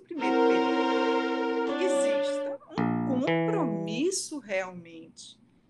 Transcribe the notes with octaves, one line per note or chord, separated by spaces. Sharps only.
C4 E4 A#4 C5 C#5 F#5
D4 C#5
A#1
E3